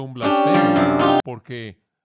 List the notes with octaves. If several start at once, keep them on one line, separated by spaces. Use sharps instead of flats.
C#4 D4 G4
F3 G3
F#2 C3
D#4 F4 G4